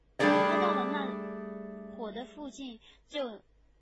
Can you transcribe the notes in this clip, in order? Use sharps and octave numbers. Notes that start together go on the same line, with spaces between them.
G3 A3 D4 G#4 D5 D#5